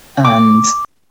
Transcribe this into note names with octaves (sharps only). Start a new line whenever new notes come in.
D6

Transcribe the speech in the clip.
and